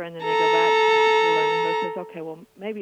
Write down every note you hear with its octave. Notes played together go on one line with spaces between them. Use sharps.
A4 A#5